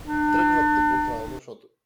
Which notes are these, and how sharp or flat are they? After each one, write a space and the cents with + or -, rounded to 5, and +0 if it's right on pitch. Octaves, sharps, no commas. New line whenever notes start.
D4 +35